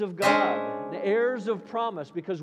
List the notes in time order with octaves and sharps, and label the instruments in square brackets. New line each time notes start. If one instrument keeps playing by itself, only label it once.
[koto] G#3 C#4 D4 C5 D#5 E5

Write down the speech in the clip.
of God, and heirs of promise, because